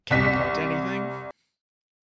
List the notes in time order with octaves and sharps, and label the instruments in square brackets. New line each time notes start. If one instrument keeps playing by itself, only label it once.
[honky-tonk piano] C2 B6